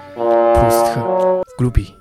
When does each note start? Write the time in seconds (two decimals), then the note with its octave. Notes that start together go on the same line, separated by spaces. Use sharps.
0.18 A#2
1.04 F#3